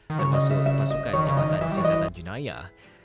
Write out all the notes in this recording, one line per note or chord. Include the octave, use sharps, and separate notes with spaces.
D#3
C#3 C#5
D#5
E5
E5
D#5
D#3 C#5
C#3 C#5
D#3 D#5
D#5
E3 E5
G3
C#5
E3 D#5